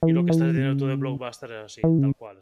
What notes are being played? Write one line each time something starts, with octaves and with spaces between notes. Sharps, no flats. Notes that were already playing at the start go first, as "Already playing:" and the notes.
E3
F3
E3
C3
C#3
E3
C#3